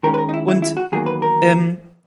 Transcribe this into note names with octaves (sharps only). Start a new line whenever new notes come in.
D#3 G#3 C#4 A#4
B4
A#4
D#4
E4
E4
E4
F#4
E2 D#3 F#3 A#3 G#4
B4
A#4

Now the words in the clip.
Und ähm,